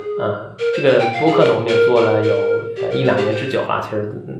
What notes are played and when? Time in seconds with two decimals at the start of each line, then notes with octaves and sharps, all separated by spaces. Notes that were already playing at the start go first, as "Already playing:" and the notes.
Already playing: G#4
0.59 A#4
0.73 C5
0.87 C#5
0.99 G5
1.13 F5
1.27 G#4
1.40 A#4
1.68 A#4
1.95 A#4
2.23 A#4
2.76 G4
2.90 A#4
3.04 C5
3.17 G4
3.32 C5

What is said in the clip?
呃，这个播客呢我们也做了有呃一两年之久了，其实